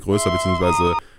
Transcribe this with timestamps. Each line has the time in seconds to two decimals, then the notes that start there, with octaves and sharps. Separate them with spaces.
0.13 E5 C6
0.64 A#5 D#6